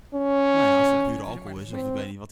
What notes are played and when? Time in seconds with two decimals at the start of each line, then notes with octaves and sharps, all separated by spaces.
0.14 C#4
1.73 C4